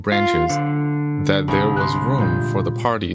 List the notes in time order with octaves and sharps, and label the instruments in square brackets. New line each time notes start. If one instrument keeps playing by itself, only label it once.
[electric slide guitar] F4
[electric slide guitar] D3 [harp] C5
[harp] C2
C6 F#6
A#2 G#3 G6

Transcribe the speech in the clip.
branches that there was room for the party